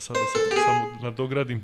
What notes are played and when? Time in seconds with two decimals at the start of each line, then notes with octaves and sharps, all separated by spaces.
0.15 C5
0.35 A4
0.51 G4
0.56 G#4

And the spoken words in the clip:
sada se samo nadogradim